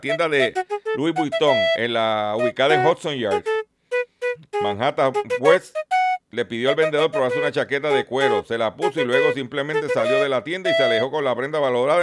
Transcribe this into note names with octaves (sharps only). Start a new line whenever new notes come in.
E5
E5
F#4
G#4
A4
F#5
E5
E5
D#5
F#4
G#4
A4
B4
B4
G#4
G#4
B4
C#5
D#5
F#5
E5
D#5
D#5
D#5
B4
G#4
G#4
G#4
B4
B4
A4
B4
C#5
D#5
E5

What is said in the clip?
tienda de Louis Vuitton, en la, ubicada en Hudson Yards, Manhattan pues le pidió al vendedor probarse una chaqueta de cuero, se la puso y luego simplemente salió de la tienda y se alejó con la prenda valorada